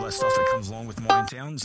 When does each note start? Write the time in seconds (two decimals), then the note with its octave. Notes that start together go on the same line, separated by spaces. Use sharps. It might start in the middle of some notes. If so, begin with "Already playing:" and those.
Already playing: G4
0.20 C5
1.10 G4